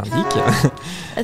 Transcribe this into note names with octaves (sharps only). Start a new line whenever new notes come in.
E4
C#3 F#4
F#4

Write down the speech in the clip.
l'indique. Ah,